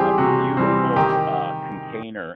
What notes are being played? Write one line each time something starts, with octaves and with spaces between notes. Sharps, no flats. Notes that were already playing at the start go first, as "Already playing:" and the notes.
Already playing: E3 G3 C4 G4 G#4
C3 F#4
E3 G3 C4
D#3 G4